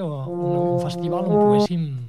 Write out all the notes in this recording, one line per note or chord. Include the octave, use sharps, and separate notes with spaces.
F3
F3
G#3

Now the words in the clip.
un, un festival on poguéssim,